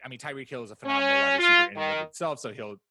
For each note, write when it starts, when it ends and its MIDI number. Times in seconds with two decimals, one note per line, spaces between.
0.85 1.35 61
1.38 1.62 65
1.76 2.00 51